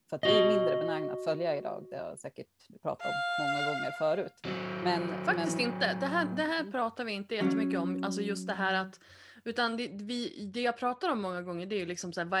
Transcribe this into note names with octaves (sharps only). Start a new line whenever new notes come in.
F#4 D#5
F5
F#3 C4
F#3 C#4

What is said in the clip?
För att vi är mindre benägna att följa idag. Det har jag säkert pratat om många gånger förut. Men, Faktiskt men... inte. Det här, det här mm. pratar vi inte jättemycket om. Alltså just det här att, utan det, vi, det jag pratar om många gånger det är liksom så här, vad